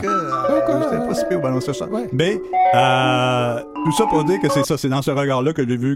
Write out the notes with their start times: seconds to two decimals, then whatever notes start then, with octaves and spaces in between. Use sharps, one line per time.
0.07 E4 E6
0.32 D6
0.44 C#5
0.56 E5
0.80 A4 E5
1.07 E5
1.17 E4 D5
1.54 F#4
1.91 F#4
2.28 F#4
2.53 F#5
2.65 C#5
2.77 A5
3.02 D4
3.39 A4
3.75 D4 B5
3.87 A5
3.97 G#5
4.08 D4 A5
4.49 C#5 C#6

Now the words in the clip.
Quoique, euh, Quoique, j'étais euh, pas si pire au ballon chasseur. ouais. Mais euh, tout ça pour dire que c'est ça, c'est dans ce regard-là que j'ai vu